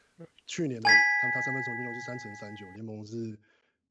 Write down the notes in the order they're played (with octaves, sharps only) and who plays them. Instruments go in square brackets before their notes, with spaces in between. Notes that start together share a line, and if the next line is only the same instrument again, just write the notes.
[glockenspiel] G#5 G#6 B6